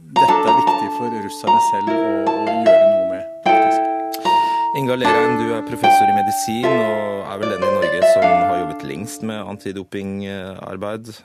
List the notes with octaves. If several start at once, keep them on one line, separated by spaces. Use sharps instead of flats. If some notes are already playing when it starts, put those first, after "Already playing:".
A#5
D4 A4 A5
A#5
A5
A#5
E4 A#4
A5
F5
E5
E4 A4 G5
A#5
D4 A4 A5
G5
F4 A4 E5
D5
C5
D5
E5
D4 A4 F5